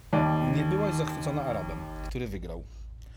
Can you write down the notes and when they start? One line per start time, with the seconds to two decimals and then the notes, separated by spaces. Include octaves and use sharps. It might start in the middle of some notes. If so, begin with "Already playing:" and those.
0.13 D#2 D#3 D5